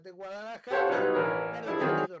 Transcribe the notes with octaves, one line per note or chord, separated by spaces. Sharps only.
G4 A4 C5 C#5 F5 F#5
B1 F#3 G3 D#4 B4 F#6
A1 E3 A#4 C#5
D4 E4 G#4
D#3 F#3 C4 G#4 C#5